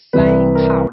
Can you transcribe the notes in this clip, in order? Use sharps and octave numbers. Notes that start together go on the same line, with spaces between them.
C2 C3 E3 G3 B4
A#4